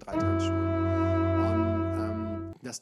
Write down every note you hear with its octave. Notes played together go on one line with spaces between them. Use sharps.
F#2 E4